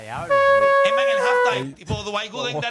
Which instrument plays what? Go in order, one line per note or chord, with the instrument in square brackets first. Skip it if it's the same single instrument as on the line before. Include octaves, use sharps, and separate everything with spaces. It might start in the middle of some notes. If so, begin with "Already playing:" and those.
[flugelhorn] C#5
C#5
C#5
B4